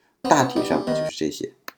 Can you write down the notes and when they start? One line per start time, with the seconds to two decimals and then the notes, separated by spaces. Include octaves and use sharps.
0.24 B3 C4
0.40 C4
0.56 G3 D#4
0.72 C4
0.87 D#3 B3